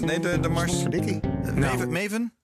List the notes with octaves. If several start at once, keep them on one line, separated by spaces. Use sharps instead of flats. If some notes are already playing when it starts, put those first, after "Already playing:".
E3
F1 C3 D#3
C#3 F3
G#2 D#3
A1 F#2 C3
B2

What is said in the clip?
Nee, de, de Mars... Snot voor Dickie. Eh, Nou. Maven? Maven?